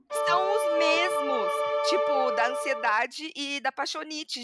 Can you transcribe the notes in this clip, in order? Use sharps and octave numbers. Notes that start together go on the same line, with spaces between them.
A4 D5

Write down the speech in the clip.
são os mesmos. Tipo, da ansiedade e da paixonite.